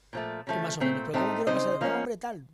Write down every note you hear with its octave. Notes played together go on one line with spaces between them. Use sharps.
A#2 F3 A3
C#3 F3 A3
A#2 A3 C4
A2 A3 C4 D#4
C#3 F#3 C4 D#4 C5 D#5
F3 A#3 C#4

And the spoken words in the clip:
Que más o menos. Pero ¿cómo quiero pasar? No, hombre, tal.